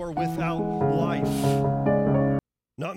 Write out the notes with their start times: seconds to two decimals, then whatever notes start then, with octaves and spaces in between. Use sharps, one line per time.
0.17 E3 F#5
0.38 E3
0.58 G#3
0.81 C#3
1.01 G#3
1.23 C#2
1.43 C#3
1.64 C#3
1.86 G#3 D5
2.06 C#2
2.14 C#5